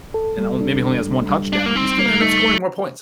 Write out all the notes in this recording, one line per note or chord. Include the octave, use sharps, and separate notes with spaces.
A4
G3
D4
D4
G3
G3
G3 D4
A#3
C4 D#4
G3 A#3
A3 D#4